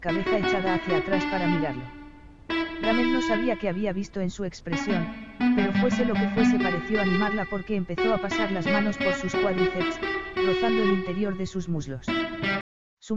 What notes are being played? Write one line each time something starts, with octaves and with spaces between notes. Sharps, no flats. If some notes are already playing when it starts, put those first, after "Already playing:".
E4
F#4
F#4
E4
F#4
D4
E4
E4
C#4
A3
B3
G3
G3
A3
G3
B3
G4
G4
F#4
E4
C#4
C#4
F#4
F#4
E4
G4
F#4
E4
G3